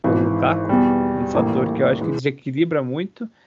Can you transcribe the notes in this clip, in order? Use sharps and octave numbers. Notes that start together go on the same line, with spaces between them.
G#1 G#2 E3
E2 B2 G3
A#1 A2 E3 G3 A#3
E3 G#3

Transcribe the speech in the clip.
pelo Lukaku, um fator que eu acho que desequilibra muito